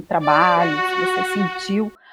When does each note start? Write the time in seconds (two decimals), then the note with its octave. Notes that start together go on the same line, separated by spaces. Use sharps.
0.23 D5
0.59 F#4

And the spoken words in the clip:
trabalho, se você sentiu